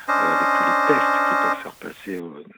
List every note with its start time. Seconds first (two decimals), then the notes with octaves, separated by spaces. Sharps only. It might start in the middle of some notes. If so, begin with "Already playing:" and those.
0.08 C#4 D4 C5 D#5